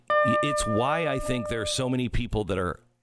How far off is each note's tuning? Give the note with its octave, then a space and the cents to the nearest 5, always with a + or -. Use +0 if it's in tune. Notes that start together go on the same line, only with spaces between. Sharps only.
D5 +35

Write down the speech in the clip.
it's why I think there are so many people that are